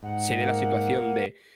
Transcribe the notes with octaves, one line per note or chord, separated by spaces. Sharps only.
G#2 F#5
A#3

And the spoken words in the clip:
se dé la situación de